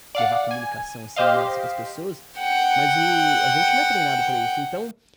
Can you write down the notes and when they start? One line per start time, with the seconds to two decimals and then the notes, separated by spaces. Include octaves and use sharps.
0.15 D5 F5 F#5
0.51 G#5
1.16 G4 C5 D#5 F5
2.39 F#5 G5